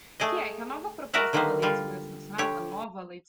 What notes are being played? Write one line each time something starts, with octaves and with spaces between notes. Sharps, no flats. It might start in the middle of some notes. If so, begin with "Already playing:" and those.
A3 G#4 D5 D#5
F#4 A#4 D5 E5 F#5
D3 D#3 A#3 B3 B4 C5
D3 G3 F4
D3 G4 C#5